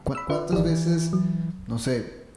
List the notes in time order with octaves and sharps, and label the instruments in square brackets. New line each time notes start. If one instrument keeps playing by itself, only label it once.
[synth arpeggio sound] B5 E6
F4 B4 E5
[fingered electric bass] G#1 E3 F3 [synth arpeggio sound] G4 D5
[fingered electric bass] E3
[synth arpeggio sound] F#3